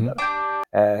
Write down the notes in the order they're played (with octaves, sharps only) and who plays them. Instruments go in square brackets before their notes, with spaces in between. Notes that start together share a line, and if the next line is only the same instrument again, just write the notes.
[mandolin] D4 G4 D6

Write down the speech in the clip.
vidare. Mm.